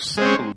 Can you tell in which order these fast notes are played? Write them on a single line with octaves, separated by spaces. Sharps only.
G#3 C4 C#4